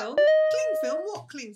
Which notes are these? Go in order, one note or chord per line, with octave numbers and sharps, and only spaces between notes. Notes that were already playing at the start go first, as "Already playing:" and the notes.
D5
D#5